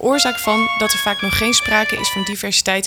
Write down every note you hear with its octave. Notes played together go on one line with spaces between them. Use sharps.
F5
C#6
G#6
D6
D5
B5